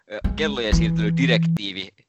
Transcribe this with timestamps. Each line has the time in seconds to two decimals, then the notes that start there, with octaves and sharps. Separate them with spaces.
0.24 G#3
0.72 E3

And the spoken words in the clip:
kellojen siirtelydirektiivi